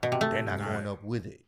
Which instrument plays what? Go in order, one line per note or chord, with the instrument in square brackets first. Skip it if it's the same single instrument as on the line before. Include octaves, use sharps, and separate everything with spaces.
[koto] B2
C3
A3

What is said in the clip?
they're not Nah. going up with it.